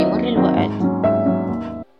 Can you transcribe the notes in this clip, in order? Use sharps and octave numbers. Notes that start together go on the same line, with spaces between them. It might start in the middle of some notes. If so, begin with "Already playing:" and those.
Already playing: D#2 D#3 F#3 C4 D#5 E5
D#2
D#3 F#3 C4
G#2
F#3 C#4
G#2 E5
F#3 C#4
D#2